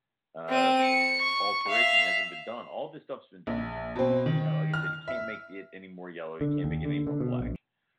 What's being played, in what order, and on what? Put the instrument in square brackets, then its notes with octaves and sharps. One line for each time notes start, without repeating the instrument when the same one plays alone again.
[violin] C4 D#7
C#7
C#6
E5 F5
[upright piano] A#1
B2 C4
D#3
F6
E5
[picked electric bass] D3
D#2
D3
D3
B2
A#1